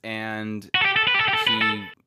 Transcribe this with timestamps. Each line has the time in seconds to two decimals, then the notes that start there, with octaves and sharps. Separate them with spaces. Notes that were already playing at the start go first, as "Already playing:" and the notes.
0.75 F#4
0.81 A4
0.85 G4
0.96 A4
1.08 B4
1.14 G4
1.19 A4
1.28 G4
1.33 A4
1.47 B4
1.62 A4